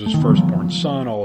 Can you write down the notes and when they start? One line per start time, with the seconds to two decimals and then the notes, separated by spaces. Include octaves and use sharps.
0.06 A3
0.14 D#3
0.22 B3
0.30 F#3
0.38 F3